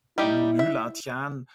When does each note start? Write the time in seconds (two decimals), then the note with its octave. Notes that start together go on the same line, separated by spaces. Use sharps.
0.18 G3 D#4 E4 G4
0.59 E5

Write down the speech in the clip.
nu laat gaan.